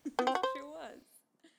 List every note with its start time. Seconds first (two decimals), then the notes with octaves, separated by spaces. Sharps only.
0.19 B3
0.27 C4
0.35 F#4
0.43 C5